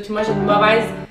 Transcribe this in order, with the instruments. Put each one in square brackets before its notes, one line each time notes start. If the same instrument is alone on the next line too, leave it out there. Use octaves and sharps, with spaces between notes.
[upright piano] A4
[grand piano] D2 [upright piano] G4
[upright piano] F#4
[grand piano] F#3 [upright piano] D4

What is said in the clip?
Puis moi, j'ai une mauvaise...